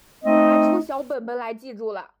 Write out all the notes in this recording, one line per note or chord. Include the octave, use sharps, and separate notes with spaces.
A3 C4 D#4 D#5